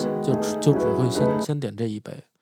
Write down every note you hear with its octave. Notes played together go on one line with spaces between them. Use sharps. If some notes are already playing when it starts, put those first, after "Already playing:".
Already playing: D#3 G#3 B3 F#4
A3 D#4 G#4
F#3 C#4 E4 G#4 B4
A3 D#4 G#4 B4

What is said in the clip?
就就只会先先点这一杯